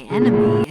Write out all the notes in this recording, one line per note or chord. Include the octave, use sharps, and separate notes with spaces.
C#3
A#2
A2
A2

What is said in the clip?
enemy